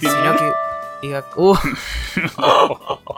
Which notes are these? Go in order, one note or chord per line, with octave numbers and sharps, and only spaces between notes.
D5 E5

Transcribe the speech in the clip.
sino que iba uh,